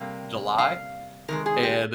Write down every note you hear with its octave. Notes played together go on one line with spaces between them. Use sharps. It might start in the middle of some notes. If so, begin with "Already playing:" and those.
Already playing: C3 G3 A#3 G5
F5
C3 D#3 G#3 A#4
G#4
G4